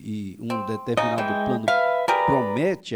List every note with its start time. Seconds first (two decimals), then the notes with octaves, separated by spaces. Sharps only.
0.50 C4
0.97 C#3 D#4 D#5
1.18 E3 G#3 G5
1.68 B4 E5 F5
2.08 G4 G#4 A#4 B4 D5 A#5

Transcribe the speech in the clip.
e um determinado plano promete